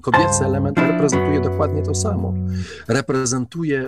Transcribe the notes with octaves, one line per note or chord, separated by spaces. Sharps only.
C#2 G2 C5 A5
F3 D4 E4
F#2 F#3 B3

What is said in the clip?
kobiecy element reprezentuje dokładnie to samo. Reprezentuje